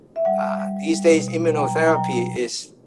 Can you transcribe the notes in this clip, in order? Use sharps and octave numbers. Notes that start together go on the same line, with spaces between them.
E5
G3 F#5
G3
G3
G3
G3
B2
B2
B2
G5
F#3 A#5
B2
A#5
F#3 G5
B2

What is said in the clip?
uh, these days immunotherapy is